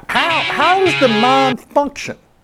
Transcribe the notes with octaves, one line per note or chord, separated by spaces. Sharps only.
F#3 C#4
C#3
E3
F#4
C#3
G#4
C#3
G#4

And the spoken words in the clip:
How, how does the mind function